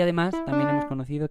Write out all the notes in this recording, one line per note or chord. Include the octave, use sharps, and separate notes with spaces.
E4
D4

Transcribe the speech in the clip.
además también hemos conocido